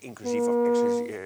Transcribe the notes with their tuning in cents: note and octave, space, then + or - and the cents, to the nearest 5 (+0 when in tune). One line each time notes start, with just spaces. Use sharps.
A#3 +45